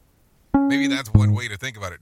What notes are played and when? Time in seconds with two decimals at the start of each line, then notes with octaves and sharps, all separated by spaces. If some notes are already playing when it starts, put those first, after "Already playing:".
0.54 C#4
1.15 G#2